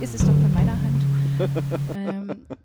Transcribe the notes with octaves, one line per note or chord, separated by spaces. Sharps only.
D3 F#3
C#3 F3